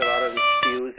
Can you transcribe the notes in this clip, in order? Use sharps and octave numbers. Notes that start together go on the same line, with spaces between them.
E5
D5
D5